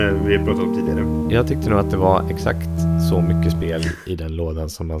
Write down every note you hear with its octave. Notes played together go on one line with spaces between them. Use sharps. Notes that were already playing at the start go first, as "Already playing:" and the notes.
Already playing: D#2
G3
A#3
D#2
D#2
G3
E2
E2
E3
E2
E2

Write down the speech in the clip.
vi pratade om tidigare. Jag tyckte nog att det var exakt så mycket spel i den lådan som man